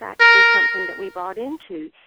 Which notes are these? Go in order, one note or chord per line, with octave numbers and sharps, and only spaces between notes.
A#4